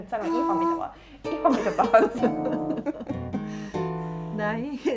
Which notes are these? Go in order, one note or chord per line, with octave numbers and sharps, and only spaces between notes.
E4
D#4 A4 D5
A#4
D#2 D3 F3 D#4 F#5
F2 B2
D#3 G#3
E3 D4 F4 F#4 A4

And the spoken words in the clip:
nyt sano ihan mitä vaan, ihan mitä tahansa. Näin,